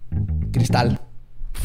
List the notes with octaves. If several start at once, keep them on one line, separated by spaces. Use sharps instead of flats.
D#2 G#2
D#2
G#1
A#2 E3 C4
A2 F3 C#4
F2 C3 G3 G#3